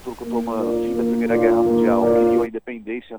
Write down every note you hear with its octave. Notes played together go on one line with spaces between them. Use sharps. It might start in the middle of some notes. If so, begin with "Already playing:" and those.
A#3
F4 A#4 D5
A#3
F4 A#4 D5
A#3
F4 A#4 D5